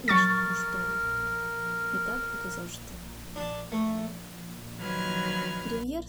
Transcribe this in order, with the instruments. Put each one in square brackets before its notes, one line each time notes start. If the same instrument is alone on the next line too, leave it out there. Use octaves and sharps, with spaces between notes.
[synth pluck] F#3 C#6 A6 [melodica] A#4
[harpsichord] D4 A5
A3
[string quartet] D#3 F3 F#3 B4 F6 G#6